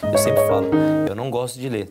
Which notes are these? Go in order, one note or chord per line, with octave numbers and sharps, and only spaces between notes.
G#2 D#5
C#5
G#3 D#5
C#5
C#4 A#4
D#3 D#4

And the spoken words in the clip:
Eu sempre falo, eu não gosto de ler.